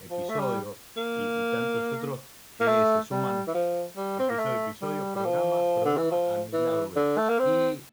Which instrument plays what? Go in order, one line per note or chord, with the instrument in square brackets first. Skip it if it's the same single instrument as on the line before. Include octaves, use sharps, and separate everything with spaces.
[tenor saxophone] F3
A3
G3
A#3
A#3
A3
G3
E3
F3
G3
C4
A#3
A3
G3
G3
F3
D3
E3
F3
E3
D3
A3
A#3
C4